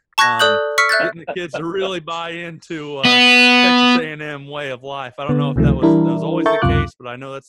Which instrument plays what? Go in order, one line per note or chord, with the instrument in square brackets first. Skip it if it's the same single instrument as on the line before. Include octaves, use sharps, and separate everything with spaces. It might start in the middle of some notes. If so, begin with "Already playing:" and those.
[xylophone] A5 C#6 F#6 G#6 A#6
A4 D5 D#6 F#6 G6 F#7
C#6 E6 F6 B6 C#7
E5 F#6 G6 A6
[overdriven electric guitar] B3
[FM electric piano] D3 B3
C#2 C3 D#3 F3 A3
E3 G3 D4 E4 A#4
A4 A#4 E5 C#6 G6 A6
C#2 F#2 C3 F4 D6 F#6